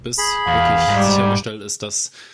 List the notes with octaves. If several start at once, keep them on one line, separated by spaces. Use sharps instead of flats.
G#4 B5
E2 F5
G#2 G3